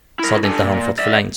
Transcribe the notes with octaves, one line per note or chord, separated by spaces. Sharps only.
E4 A#4
D4 G4 A4 G#5
A#2
D5 E5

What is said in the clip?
så hade inte han fått förlängt.